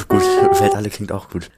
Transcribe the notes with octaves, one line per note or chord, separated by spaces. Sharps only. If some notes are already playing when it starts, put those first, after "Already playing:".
F#4
G4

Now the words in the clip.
Gut, Weltalle klingt auch gut.